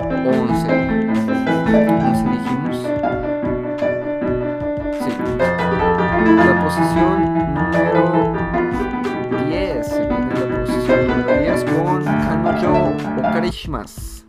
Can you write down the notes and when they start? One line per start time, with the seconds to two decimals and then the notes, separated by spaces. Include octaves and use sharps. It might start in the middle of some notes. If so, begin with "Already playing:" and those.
Already playing: E3 D5
0.10 C4
0.29 A3
0.48 E3
0.68 C4 C5
0.89 A3
1.08 A2
1.28 C4
1.47 E3 B4
1.66 A3
1.74 D5
1.87 E3
2.00 G5
2.05 A2
2.26 B3
2.45 B3
2.65 B2
2.84 D4
3.03 B2 F5
3.23 D4
3.43 B2
3.63 D4
3.82 B2 D5
4.01 D4
4.21 B2
4.41 D4
4.61 D4
4.80 D4
5.00 B3
5.19 B2
5.39 F2 C5
5.59 F2 B4
5.71 G4
5.79 F2 A4
5.98 F2 G4
6.12 F4
6.18 A3
6.26 E4
6.37 F2 F4
6.56 F2
6.76 E3
6.96 E3 E4
7.16 E3
7.35 E3
7.56 F2
7.74 E3 D5
7.86 A4
7.95 E3 B4
8.13 E3 A4
8.34 F2 G4
8.53 B3 F4
8.73 B3
8.79 G4
8.93 B3
9.05 G4
9.12 B2
9.31 B2 G4
9.51 D4
9.71 D4
9.91 D4
10.10 B3
10.30 B2
10.49 B2
10.68 B2
10.88 B2 C5
11.08 B3 B4
11.28 D4 C5
11.47 B2 D5
11.66 D3
11.87 D3
12.06 D2
12.26 D2
12.46 D2 F5
12.55 E5
12.64 D3 D5
12.74 E5
12.84 D3
13.04 D2
13.24 D2 F5